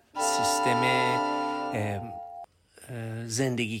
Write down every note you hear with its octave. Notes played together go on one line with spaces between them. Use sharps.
C3 D4 A4 F5 G5 B5 F6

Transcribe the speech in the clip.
سیستم زندگی